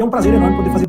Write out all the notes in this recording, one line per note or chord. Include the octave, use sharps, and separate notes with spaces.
C#2 B2 C#4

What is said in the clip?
é um prazer enorme poder fazer